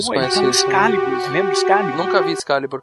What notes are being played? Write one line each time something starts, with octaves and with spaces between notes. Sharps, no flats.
F#4 G4